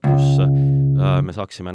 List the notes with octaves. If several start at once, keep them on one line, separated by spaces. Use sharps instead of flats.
C#2